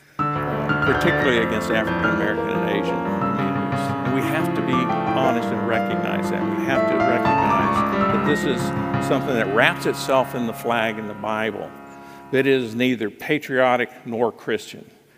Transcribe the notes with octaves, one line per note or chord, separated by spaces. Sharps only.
D3 E6
D2
A3
D3 F6
D2 F6
G6
D3 A6
F2 A#6
F2
A3
E3 A6
F2 G6
G6
E3 F6
A#3
A#3
F3
C#4
A#3
G2
C#3 E6
C#3
C#3
C#3
C#3
C#3
A2
F3
A3
F3 D6
A3 G5
A2 G5
A#3 F5
G2
G2
G2 F5
F3
G2
F3
A2
A2
A3 E5
A2
F5
A3
C#3 A5
C#2 A#5
D6
C#2 C#6
C#2 D6
G3
E6
C#2
F3 A#6
F3
C#3
C#3
C#3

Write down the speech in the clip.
um, particularly against African American and Asian communities. And we have to be honest and recognize that. We have to recognize that this is something that wraps itself in the flag in the Bible, but is neither patriotic nor Christian.